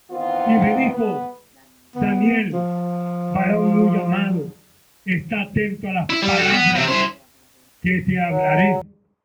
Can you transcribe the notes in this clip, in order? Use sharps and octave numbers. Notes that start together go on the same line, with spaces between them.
D#3 E3 B3 C4 F4
B3 B4
B3
F3
E4
G3
F#4 A4
B3
C3 C4
E4 C5
F#3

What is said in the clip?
Y me dijo, Daniel, varón muy amado, está atento a las palabras que te hablaré